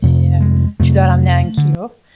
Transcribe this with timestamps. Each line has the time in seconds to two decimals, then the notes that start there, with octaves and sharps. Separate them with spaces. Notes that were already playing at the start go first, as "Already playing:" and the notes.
0.02 F2 C3 A3
0.41 G#3
0.80 F2 C3 A3
1.57 D3